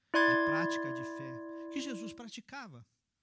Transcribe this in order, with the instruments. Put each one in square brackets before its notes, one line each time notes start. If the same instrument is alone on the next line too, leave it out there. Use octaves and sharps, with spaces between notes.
[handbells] E4 D5 C6 G#6 A6